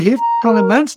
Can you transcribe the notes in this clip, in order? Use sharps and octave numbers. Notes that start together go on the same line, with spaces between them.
A#5
A#4